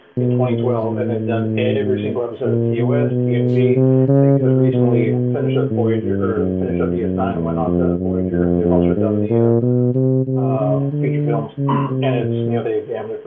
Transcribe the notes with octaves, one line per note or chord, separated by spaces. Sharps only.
B2
A#2
A2
G#2
A#2
B2
B2
C3
C#3
C3
B2
B2
C3
A2
G2
F#2
F2
F#2
E2
F2
F#2
F2
F2
G#2
A#2
B2
C3
C3
C#3
D3
C#3
C3
A#2